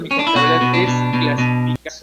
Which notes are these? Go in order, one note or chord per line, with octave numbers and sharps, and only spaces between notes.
C#4
D4
E4
B2 F#4
B2
D4
B2
B2
B2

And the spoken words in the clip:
mi contabilidad es si clasificas